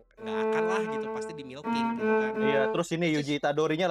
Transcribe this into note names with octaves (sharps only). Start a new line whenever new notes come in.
A3
A#3
A3
A3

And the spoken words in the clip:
nggak akan lah gitu pasti di milking Hmm, gitu kan Iya, terus ini Yuji Itadorinya